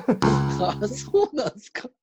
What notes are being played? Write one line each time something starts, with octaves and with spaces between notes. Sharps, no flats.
C#2